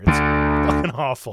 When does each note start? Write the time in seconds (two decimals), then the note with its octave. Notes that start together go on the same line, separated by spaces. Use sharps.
0.07 D2 D3